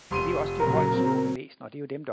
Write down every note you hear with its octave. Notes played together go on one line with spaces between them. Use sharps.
F1 C6 D#7
A#2 C#3 F#3 A#4
F#3 C4